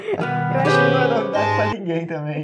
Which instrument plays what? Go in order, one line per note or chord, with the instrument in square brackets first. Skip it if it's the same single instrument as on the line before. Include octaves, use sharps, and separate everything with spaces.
[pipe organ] B2 D#3 [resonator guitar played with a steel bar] G3 B3
[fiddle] B3 C#4 [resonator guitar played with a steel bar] G4 G#4 C5
[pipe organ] G#2 C6 A#6 [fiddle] G#3 A5